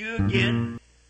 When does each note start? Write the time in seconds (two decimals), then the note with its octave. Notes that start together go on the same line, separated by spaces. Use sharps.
0.19 G2
0.26 A2
0.34 A#2